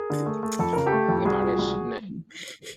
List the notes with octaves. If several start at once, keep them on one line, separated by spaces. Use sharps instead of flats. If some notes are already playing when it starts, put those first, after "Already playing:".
Already playing: G#4 A#4
D3
A3
A3
F2 A4
C#3 A#4
G4 A4
A3
F2
C2 F#4 G#4
A#2
C2